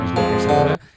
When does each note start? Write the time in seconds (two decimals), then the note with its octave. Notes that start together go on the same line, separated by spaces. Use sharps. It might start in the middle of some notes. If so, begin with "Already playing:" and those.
Already playing: F2
0.16 F3 G#3
0.49 D3